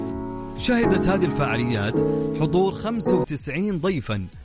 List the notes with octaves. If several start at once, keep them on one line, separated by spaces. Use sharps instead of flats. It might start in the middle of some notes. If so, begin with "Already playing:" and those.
Already playing: A2 F#3 C#4 E4
F#2 C#3 G#3 D#4 F#4
D#3 A3 C#4
B2 F#3 B3 F#4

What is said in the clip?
شهدت هذه الفعاليات حضور 95 ضيفا